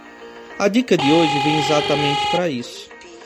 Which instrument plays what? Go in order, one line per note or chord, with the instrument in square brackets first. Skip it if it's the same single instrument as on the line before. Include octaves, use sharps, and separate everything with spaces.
[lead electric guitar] G4 G#4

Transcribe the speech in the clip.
A dica de hoje vem exatamente para isso,